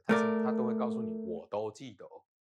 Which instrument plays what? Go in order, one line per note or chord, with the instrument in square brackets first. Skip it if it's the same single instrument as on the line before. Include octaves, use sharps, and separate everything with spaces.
[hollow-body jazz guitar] A3 A#4 D5